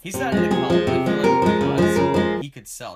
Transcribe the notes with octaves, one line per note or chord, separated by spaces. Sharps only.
C3
F3 G#3
C3 G#4
F3 G#3
C3
F3 G#3
C3 A#4
F3 G#3
C#3
F3 G#3
C#3 A#4
F3 G#3